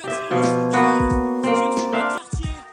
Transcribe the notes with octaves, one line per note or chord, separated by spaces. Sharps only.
G4 E5
B2 F3
A#3 B3 F#4 B4
A#3 C4
C4 D4 E5 F5